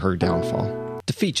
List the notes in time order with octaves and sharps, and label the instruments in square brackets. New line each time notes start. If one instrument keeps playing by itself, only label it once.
[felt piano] B2 A3 E4 F#5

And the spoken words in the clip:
her downfall. Defeat